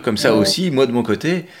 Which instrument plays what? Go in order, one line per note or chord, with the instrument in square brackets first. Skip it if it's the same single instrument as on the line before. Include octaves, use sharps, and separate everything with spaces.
[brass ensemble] D#3 G3 D4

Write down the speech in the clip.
Comme ça aussi, moi de mon côté,